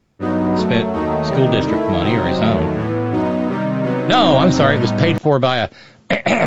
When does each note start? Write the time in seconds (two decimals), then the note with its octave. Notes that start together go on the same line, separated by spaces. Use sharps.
0.19 G2 F#3 B3 D#4
0.56 F#2 F#3 A3
0.93 D#2 D#3 F#3 A3 D#4
1.29 E2 C3 D#3 G3 D#4
1.65 D#3 A3 E4
2.01 C3 F#3 C4 D#4
2.38 D#2 D#3 F#3 A3
2.74 A2 E3 B3
3.10 F#2 F#3 B3 D#4
3.48 C3 D#3 G3 D#4
3.83 C3 F#3 B3 D#4
4.21 E2 C3 F#3 C4 D#4
4.56 A2 G3 B3 D#4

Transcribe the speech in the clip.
spent school district money or his own. No, I'm sorry, it was paid for by a